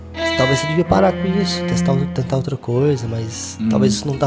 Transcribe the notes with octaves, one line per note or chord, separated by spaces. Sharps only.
E4
F3